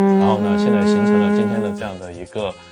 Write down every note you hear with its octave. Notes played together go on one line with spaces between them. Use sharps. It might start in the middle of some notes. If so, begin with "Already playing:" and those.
Already playing: G3
G#3